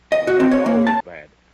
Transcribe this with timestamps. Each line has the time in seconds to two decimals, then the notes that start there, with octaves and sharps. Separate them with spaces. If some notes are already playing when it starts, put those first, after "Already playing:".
0.12 D#5
0.27 F#4
0.40 C4
0.51 C#5
0.66 A#3
0.87 A5